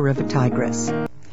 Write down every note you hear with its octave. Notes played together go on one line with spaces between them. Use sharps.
A#2 G#3 D#4
A#2 A#3 D#4
D#3 A#3 D#4